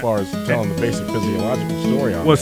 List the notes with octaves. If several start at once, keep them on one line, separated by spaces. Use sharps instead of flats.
C#4
G#3
E3
E3
C#4
G#3
E4
A3
G#4
E3
E4
A3
A3
E3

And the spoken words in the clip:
far as telling the basic physiological story on Well, that.